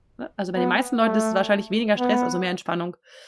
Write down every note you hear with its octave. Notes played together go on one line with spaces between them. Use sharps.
B3
A3
B3